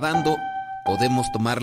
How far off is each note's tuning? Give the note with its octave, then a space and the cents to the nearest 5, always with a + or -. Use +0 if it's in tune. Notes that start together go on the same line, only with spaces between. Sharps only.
G5 -35
G5 +20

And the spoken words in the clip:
dando, podemos tomar